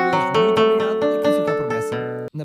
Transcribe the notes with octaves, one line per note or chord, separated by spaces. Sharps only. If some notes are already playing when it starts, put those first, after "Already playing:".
Already playing: C4 F#4
F#3
A3
A3
A3
D4
D4
A4
A4
B2